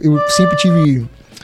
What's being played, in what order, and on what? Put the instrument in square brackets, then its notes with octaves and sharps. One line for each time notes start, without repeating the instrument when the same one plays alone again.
[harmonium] D5 [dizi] D6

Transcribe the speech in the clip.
Eu, eu sempre tive,